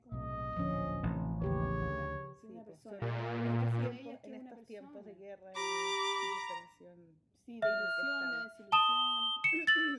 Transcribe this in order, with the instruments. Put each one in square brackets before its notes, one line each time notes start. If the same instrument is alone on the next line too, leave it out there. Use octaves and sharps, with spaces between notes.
[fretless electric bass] B1 A2 C3 [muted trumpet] D#5
[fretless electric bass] D1 A#1 D3 [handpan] F3 C#4
[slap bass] A1 [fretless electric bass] C3 D#3
[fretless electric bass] D#2 [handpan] C#3 G4 B4 [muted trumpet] C#5
[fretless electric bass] D2
[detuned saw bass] A#2
[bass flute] G4 [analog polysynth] A#5 [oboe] B5 [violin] D6
[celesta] E5 [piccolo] F6
[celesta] A5 D#6 E7 [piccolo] G7
[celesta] C#7 [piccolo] E7
[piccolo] E6 [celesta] A6 F#7